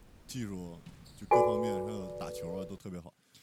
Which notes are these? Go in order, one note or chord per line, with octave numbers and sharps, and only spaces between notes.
F#4 A4 B4 D5 G#5